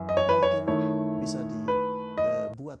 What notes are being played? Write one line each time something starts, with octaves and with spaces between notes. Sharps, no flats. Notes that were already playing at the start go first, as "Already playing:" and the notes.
Already playing: F#2 E3
D#5
C#5
B4
C#5
D#3 A3 E4 C#5
B4
D#5